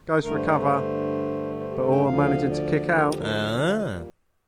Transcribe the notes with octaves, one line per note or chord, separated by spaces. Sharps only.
G2 D3 A3 A#4
C5
D5
C5
C5
G4
A4
G5
D2 D3 F3 F5
D5
A#4
G4
A#4
C5
D5
D#5
F5
D#5
A#2 G3 A#3 D5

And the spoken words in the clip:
Goes for a cover. But Orton managing to kick out. Ah.